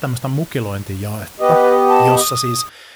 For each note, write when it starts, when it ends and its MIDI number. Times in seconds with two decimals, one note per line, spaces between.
1.40 2.20 59
1.40 2.20 67
1.40 1.74 71
1.40 2.20 75
1.89 2.17 81
2.19 2.63 87